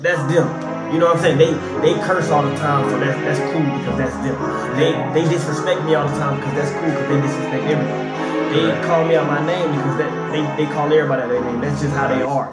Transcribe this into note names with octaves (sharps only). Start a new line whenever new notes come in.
E3 C4 D#4
A2 E3 C4 E4
F#2 C#3 F#3 C4
A2 E3 G#3 D#4 G#4
G#2 E3 G#3 C#4 G#4
D#3 G#3 C4 D#4 F#4
F#3 C#4 G#4
D#2 C#3 G#3
E3 A3 D#4 F#4 C#5
C3 D#3 F#3 C#4
D#3 G#3 D#4 F#4 A4
F#2 C#3 G#3 D#4 A4
F#3 A3 C#4 G#4 C#5
E3 C4 D#4 A4 D#5
D#3 G#3 C4 F#4
E3 C4 D#4 A4 C#5
E3 G#3 D#4 F#4
D#3 F#3 C#4 E4 A4
E3 C4 F#4 A4
C#3 G#3 D#4 A4
E3 G#3 C4
E2 D#3 G#3
E3 C4 E4 G#4 C5